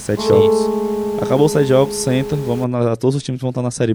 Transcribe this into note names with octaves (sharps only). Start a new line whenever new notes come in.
G#3 A3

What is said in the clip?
Sete Sim. jogos. Acabou os sete jogos, senta, vamos analisar todos os times que vão estar na Série